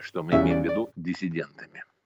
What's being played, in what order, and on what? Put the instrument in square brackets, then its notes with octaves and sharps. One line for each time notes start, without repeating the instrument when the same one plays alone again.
[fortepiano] E2 C#3 E3 G3 C#4 E5
D5
D5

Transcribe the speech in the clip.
что мы имеем в виду, диссидентами.